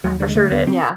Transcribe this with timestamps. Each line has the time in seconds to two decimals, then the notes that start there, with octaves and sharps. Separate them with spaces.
0.04 D#2 F#3
0.20 D3 G3
0.29 G#3
0.35 D3 A3
0.51 D#2 B3
0.67 C4